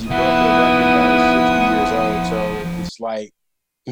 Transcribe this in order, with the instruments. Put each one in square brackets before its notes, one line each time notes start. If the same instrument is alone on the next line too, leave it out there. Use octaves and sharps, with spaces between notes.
[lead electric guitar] F3 E5 [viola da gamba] B3 [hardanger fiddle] E4 D#6 [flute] F#5